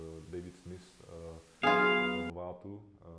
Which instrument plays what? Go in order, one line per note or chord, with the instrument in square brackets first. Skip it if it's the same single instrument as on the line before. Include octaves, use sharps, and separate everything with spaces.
[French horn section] F#3 B3 [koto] F4 G#4 [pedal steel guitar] F5